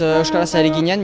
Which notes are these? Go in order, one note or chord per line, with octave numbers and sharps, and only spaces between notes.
D#4
D#4